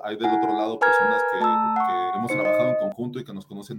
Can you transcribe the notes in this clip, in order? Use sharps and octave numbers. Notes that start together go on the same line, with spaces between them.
E4 F#5 G#5
A#4 B4 G#5 A#5 F6 G#6
A3 A5 A#5 E6
F#5 C#6
D#4 C5 C#7
D#5